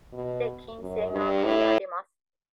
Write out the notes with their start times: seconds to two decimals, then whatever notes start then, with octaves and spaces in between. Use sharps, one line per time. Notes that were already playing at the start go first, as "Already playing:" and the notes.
0.13 B2
0.79 F#2
1.12 G2
1.44 A2